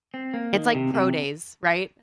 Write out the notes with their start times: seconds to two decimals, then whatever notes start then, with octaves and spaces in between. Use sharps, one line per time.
0.14 C4
0.34 A#3
0.54 D#3
0.75 C3
0.94 C3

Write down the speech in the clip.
It's like pro days, right?